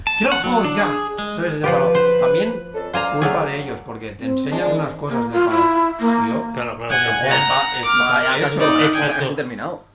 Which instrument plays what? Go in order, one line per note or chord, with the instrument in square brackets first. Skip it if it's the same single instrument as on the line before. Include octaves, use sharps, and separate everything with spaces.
[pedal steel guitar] A5
F#5
F#3
D4
G#4
G#3
[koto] F3 F4 G4 [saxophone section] B4
[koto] C5
[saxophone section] F2 C#4 A4
[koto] C5 G#5 A#5 [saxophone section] D5 F5
[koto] F#3 A3 G#4
[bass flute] C4
[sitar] G#3 D4
[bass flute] D#3
[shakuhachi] A#3
F4
E4
A#3
[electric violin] F#5 G#5
F#5 A#5
D6 F6
A#4
D#4 D5
G5 G#5